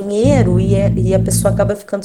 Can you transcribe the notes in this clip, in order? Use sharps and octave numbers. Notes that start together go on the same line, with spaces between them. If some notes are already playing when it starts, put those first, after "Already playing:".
A#1 A2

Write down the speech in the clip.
dinheiro e, é, e a pessoa acaba ficando